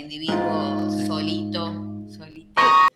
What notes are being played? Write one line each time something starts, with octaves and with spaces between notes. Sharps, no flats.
G#2 F4
A#5 C#6 D#6 A#6